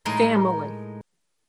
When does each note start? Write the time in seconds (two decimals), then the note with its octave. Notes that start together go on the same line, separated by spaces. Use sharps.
0.05 A2 G#3 D#4 A#4 C6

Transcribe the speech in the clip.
family?